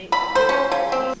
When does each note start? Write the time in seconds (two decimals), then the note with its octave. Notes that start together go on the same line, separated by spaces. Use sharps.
0.12 B5
0.35 C5
0.49 C#4
0.72 C#3
0.92 C4